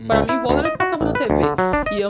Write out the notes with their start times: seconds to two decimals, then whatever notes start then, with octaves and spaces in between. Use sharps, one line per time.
0.12 C#2
0.29 E4
0.49 D2
0.65 D#5
0.80 F#4
1.01 A1
1.15 B4
1.30 D2
1.43 D3
1.58 F#3
1.73 D4
1.86 D#5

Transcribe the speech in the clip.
pra mim, vôlei era o que passava na TV. E eu